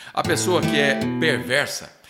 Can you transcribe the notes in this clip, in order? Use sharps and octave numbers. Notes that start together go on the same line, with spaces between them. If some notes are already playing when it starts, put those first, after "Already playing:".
A2
A3 E4 G4
B2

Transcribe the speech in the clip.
A pessoa que é perversa,